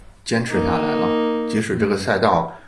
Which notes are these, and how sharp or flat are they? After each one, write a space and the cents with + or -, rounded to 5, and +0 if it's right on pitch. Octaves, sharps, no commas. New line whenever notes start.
A#3 +0 D#4 +0